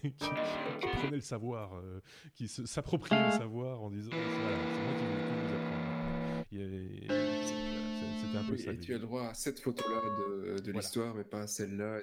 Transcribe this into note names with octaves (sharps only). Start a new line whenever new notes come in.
G3 D4 D#4 G4 A4 A#4
A#2 D#3 D#5
A4 B4 G5
C4 F4 G4 A4 F#5
A2 B3
G#3 A3 F5
E3 A#3
A3 D4 C5
C#5